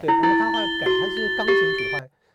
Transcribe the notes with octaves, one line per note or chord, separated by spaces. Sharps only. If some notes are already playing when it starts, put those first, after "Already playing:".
E4
E4 A6
G7
F#4 G7
A6
G4 A6
D7